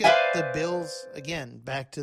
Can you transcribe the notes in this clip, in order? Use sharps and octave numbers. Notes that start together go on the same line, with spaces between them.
B4 C5 D5 E5 F5 G#5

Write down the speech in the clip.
at the bills again. Back to